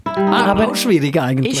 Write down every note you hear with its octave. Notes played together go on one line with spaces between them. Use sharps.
E4
G3
D#4
A#3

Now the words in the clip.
Ah, aber auch schwierig eigentlich.